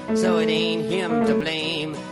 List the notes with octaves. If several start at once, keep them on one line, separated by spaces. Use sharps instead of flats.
A3
A3
A#3
A3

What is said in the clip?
So it ain't him to blame,